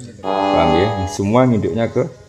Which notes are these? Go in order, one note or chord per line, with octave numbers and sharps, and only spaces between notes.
G2 G#4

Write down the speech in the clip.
Paham ya? Semua induknya ke